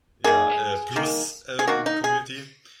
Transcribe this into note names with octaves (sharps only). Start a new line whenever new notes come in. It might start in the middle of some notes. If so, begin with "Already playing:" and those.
D#3 A#3 G#4
D#3 A#3
G#4
D#3 A#3 F#4
D#4
G#4